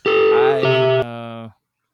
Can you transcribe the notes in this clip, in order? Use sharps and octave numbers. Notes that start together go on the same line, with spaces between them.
G4 A4
G4 E5